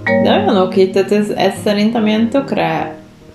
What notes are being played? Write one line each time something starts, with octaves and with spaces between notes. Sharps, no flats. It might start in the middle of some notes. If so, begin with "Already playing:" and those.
G3 A#3 A#4 C#5